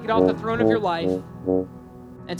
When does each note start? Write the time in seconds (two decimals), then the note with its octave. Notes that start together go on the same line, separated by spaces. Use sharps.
0.15 F#2
0.59 A2
1.02 F#2
1.46 F#2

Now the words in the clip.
get off the throne of your life and